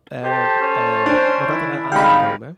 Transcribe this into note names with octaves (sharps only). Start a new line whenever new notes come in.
G4 A4 C5 A5
C#4
D4 C5 G#5
D#3 E4
G#1 D3 G3 G#3 D#4 F5 G5 B5